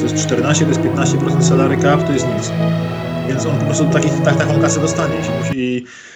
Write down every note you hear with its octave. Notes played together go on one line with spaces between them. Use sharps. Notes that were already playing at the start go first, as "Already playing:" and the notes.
Already playing: G#2 D#3 D#4
G#2 E3
E2 C#3 E3 F#4
G#2 E3
E2 B2 E5
A2 E3 D#5
E2 B2 E5
A2 E3 D#5
E2 C#3 E3
A2 E3 C#5
E2 D#3
A2 E3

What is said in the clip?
To jest 14, to jest 15% salary cap, to jest nic. Więc on po prostu tak, taką kasę dostanie. I się musi, i,